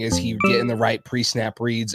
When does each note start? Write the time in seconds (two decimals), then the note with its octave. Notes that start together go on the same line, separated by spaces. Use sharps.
0.12 F2
0.40 D6
0.44 G3 E6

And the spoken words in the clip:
Is he getting the right pre-snap reads?